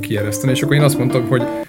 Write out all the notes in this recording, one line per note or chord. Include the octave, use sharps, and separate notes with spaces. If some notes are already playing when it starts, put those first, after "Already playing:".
Already playing: D4
C5
D4 C5
E4
C4 F4
D4
A#3 E4
D4